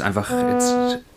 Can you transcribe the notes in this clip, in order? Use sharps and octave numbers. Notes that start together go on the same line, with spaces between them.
B3